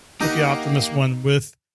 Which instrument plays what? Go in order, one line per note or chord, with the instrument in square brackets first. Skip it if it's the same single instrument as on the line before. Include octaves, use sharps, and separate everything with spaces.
[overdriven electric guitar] A#3 [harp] D#4 [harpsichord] G4 D#5 F#5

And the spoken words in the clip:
with the Optimus one, with